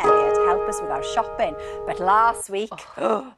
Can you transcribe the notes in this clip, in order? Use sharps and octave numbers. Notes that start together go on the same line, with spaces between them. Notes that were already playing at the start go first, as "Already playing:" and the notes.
G#4 A#4 D#5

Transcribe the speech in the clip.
Elliot help us with our shopping. But last week, oh.